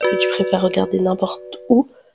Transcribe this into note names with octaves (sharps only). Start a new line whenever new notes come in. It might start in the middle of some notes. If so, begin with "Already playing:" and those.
F#4 B4 D5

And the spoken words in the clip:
que tu préfères regarder n'importe où